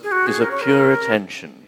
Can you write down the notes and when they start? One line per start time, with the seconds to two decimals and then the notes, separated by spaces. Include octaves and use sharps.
0.03 G#4
0.12 F#4
0.27 G#4
0.41 A#4
0.51 C#5
0.62 A#4